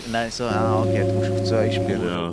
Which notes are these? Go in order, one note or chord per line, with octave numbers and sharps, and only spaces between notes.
G#2 F#3 C#4 F4